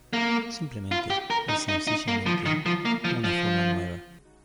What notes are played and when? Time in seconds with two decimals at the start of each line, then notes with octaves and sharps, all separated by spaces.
0.13 A#3
0.92 F4
1.10 G4
1.30 A#4
1.49 D#4
1.69 D#4
1.87 D#4
2.08 A#3
2.26 F3
2.46 D#3
2.66 F3
2.85 A#3
3.04 F3
3.24 F3